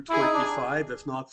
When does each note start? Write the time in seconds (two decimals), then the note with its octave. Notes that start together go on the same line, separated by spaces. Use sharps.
0.10 E4 G#4
0.22 D#4
0.35 D4